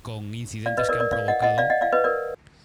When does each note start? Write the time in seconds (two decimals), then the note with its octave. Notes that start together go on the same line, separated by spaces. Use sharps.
0.66 D5 F5
0.77 B4 D#5
0.89 A#4 D5
1.00 A#4 D5
1.11 D5 F5
1.28 D#5 F#5
1.42 D#5 F#5
1.58 D5 F5
1.70 D#5 F#5
1.81 D5 F5
1.93 B4 D#5
2.04 A#4 D5